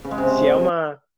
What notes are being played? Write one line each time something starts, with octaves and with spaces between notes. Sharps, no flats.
C#3
G#3
C3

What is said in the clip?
Se é uma,